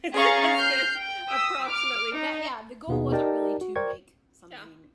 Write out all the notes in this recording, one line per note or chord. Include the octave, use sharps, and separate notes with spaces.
C#4 G#4 F5 A#5 C#6 A6
F6 G6 C7
G5
D#6 E6 B6
D6 F6
D#4
D#2 B2 B3 D#4 G#4
D#4 G4 A#4 D5 G5 A5
F#4
A#4 C5 D5 G5 C#6 G#6